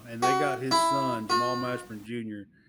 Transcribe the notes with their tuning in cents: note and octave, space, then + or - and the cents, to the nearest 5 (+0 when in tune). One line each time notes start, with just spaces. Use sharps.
F#4 +25
E4 +5
F#4 -45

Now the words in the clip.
And they got his son, Jamal Mashburn Jr.,